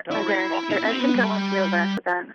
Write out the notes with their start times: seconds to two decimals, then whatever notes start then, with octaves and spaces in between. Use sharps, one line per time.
0.11 E4
0.70 E4
0.85 C4
0.99 B3
1.15 G3